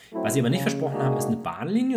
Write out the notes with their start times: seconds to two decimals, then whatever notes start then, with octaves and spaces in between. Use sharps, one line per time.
0.13 F#3 A3 C4 E4
0.51 C#3
0.91 G#3 A#3 D4 D#4 F#4 G#4